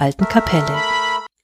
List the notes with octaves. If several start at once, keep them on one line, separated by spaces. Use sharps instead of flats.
A3 A#4 E5
B5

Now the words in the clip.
alten Kapelle.